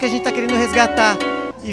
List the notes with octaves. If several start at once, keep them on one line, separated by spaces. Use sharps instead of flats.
F#4 C#5 F#5
C#4 G#4 G#5
C#4
D4 F#4 D5
E4 C#5 E5
C#4 B4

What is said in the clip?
que a gente está querendo resgatar e